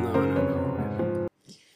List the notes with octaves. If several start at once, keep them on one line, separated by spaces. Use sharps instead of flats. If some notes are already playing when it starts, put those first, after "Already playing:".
Already playing: F#2
C#3 A#4 C5
F2 B4 C#5
C3
G#2
F3